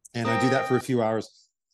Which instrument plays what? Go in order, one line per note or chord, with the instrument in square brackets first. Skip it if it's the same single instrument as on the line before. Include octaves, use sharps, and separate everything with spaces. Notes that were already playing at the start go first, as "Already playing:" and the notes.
[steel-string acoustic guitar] C4 A#4 [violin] G5 [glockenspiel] D#6 A#6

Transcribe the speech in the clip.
And I do that for a few hours